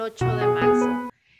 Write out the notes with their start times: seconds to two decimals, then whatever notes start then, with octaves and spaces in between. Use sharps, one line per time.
0.21 B2 F#4
0.41 G#4
0.61 B3 G#4
0.81 B4